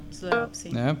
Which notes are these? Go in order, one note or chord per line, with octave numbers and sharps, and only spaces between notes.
A#3